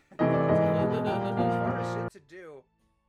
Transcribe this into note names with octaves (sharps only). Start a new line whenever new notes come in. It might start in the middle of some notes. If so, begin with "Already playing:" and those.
C3 E3 A3 D#5
D5
G#2 E3 G#3 D#5
B2
G#3
A#2 G3 A#3 G5
A#2 F3 A#3 F5
A#2 F3 A#3